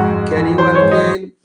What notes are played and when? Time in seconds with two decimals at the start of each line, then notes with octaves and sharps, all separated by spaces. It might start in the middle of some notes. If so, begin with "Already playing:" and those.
Already playing: F2 G#2 F#4
0.14 G#2
0.37 E3
0.58 E3 C5
0.75 C#5
0.80 G#2
0.91 D#5